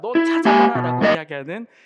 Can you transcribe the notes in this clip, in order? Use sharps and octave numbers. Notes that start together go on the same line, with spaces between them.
E4
A#3 G4 G#5
B2
G2 A#3 F#4 D#5